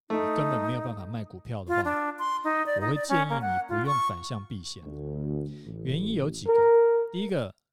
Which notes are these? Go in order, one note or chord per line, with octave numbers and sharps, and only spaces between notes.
A3 D#4
F4
D4
C6
D#4
D5
D#4
D5
C#4
A#3
F#5
F4
C#6
D2
A1
A#4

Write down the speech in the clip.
你根本没有办法卖股票的话，我会建议你不用反向避险。原因有几个，第一个，